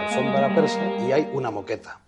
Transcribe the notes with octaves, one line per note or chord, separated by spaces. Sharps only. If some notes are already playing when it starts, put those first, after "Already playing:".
Already playing: G#3
A#3
G3
G3 A#3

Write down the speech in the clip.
alfombra persa y hay una moqueta.